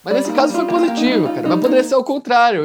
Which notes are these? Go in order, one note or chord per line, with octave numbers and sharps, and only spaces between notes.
G3 D5
A#3 D#4
D#4
G3 F4
A#3 G4
F4
A#3 G4
D#4
G3
D#4
D#4 F4
G3 D#4
A#3 D#4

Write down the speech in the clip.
Mas nesse caso foi positivo, cara. Mas poderia ser o contrário.